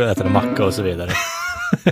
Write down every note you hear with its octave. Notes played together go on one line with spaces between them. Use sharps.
C3
C4
B2
B3
C3